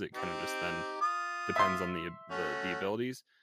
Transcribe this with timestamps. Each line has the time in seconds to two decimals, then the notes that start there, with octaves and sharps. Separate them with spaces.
0.14 C4 D#4 G4
1.01 F4 D#6
1.56 E5 C6
2.31 A3 C#4 F#4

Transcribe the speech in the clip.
It kind of just then depends on the the the abilities.